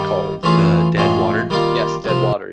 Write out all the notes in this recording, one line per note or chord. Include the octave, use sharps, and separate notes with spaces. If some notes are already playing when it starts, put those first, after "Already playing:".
Already playing: G2 D#3 G3
E3 A3 C#4 F4 G#4
A1 A2 F3 G#3 C#4
D#3 G3 A#3 D4 F4
C2 C3 F3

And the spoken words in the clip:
called The dead water. Yes, dead water.